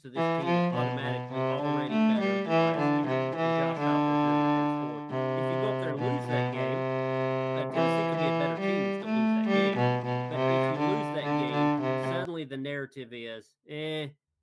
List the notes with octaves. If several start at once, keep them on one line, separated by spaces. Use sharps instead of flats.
E3
F3
B2
B2
C3
D3
A3
G3
E3
D3
C3
E3
D3
C3
B2
B2
C3
E3
E3
G3
A3
G3
B2
B2
C3
D3
D3
D3
C3